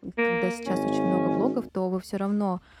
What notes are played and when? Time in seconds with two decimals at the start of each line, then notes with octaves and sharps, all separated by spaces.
0.18 A#3
0.66 G#1 C#4